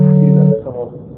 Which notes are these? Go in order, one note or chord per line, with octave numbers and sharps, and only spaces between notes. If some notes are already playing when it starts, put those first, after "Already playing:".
Already playing: D3 F#3